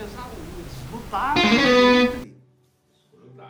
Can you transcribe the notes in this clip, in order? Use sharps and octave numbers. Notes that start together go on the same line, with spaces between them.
F4
G#3
A#3
C#4
B3